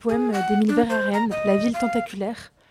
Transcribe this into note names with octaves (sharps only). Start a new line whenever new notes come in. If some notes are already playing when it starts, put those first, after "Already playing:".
G#4
F#5
D4
C5
A#5
D#5
F5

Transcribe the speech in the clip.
poème d'Émile Verhaeren, La ville tentaculaire,